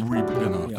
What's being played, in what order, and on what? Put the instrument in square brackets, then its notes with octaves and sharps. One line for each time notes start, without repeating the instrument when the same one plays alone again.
[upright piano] E4
[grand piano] A2 G3 D4 [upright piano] F#4
[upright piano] G4